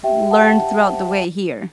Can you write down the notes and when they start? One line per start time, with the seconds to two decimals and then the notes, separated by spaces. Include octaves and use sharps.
0.03 G4 E5 G5
0.31 C5 F#5 A5
0.58 G4
0.85 C5